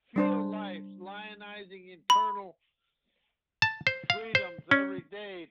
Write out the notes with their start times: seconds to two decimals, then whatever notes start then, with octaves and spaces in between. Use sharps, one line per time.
0.16 G3 D4 C5
2.10 B5
3.62 A5
3.87 C5
4.10 F5
4.35 C5
4.71 C#4